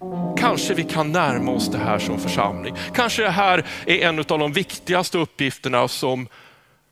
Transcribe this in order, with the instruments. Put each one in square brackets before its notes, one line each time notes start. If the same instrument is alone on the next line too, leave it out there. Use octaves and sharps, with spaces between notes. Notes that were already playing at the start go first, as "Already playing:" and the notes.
[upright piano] F#3
F3
D#3
C#3
B2
G#2
F#2
G#2
F2
F2
F#2
F2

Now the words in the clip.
kanske vi kan närma oss det här som församling. Kanske det här är en av de viktigaste uppgifterna som